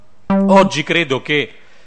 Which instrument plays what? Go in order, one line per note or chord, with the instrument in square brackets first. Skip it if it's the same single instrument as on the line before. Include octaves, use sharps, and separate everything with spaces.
[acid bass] G3